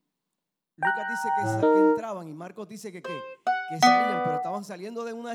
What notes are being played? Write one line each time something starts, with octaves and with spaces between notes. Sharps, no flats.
G5 A#5 F#6
A2
D#4 A#4
C5
F#5
B3 D5 F#5